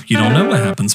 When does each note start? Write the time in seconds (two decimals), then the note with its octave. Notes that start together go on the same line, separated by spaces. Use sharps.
0.14 D4
0.22 B3
0.29 A3
0.37 G3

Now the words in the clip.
You don't know what happens.